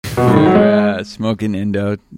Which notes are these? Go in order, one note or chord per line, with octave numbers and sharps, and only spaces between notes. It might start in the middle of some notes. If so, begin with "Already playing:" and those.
B2
G2
D#3
F#3
G#3